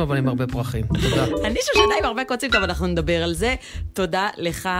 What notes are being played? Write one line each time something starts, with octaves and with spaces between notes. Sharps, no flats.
D4 F4
B3 C4
C3
B1 A2 D#3 E3 G3
D#4 E4 A4 A#4 C#5 D5
D4 D#4 G#4 B4 D5
G#4 A5 C#6
F6 F#6 B6 E7 F7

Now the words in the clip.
אבל עם הרבה פרחים. תודה. אני שושנה עם הרבה קוצים, טוב, אנחנו נדבר על זה. תודה לך,